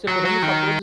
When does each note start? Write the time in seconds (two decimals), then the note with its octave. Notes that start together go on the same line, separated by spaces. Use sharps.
0.08 F#3
0.26 F#3
0.42 D#3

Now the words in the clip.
ser por N fatores